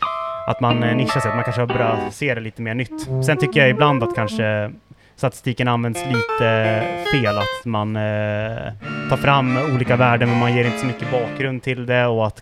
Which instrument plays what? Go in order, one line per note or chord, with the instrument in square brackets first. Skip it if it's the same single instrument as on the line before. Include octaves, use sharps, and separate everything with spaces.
[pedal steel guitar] E5 C6 D6 D#6
D3 A3 C4 D#4
C#5 D#5 E5 A5 D6
G#3 B3 D#4 F#4 G4
[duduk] D#4
C3
F#4
A3
G#3
A4
C5
F4
C5
A3
[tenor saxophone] F3
A#4
A4
F3
F3
G#4
D#5
C5
[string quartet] A#2 D3 A3 F#4 F6
D4 G4 E5 D6 E6
G#2 D#3 F#3 G#3 B3 F#4
F#4 B4 F5 G5 C6
A3 E4 G#4 D5 F5
D3 F3 G#3 D4 F4